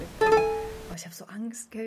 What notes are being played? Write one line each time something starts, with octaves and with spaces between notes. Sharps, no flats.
A4
G#4
A4
G#5